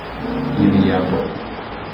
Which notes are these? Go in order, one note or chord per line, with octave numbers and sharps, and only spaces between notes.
D#2 D3 F3 A#3 C4